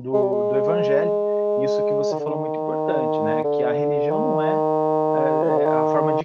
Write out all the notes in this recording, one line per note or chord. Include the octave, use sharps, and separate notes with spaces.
G#3
G3
G#3
D#3
D3
D#3
D3
D#3
E3
D#3
D3
D#3